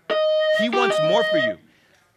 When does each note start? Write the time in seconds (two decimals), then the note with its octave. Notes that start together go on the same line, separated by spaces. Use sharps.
0.11 D#5
0.73 G4
0.90 D#5